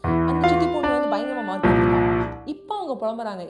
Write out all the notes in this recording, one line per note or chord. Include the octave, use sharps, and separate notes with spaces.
E2 E3
F4 F5
D4 D5
C2 A#2 F3